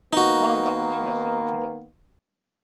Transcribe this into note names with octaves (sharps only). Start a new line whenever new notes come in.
D#3 A#3 B3 D#4 F#4